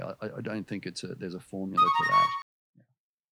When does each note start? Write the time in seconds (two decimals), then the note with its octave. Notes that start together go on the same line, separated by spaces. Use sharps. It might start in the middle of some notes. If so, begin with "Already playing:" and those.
1.77 D#6
1.86 C#6
1.94 A#5
2.03 A#6
2.11 C#6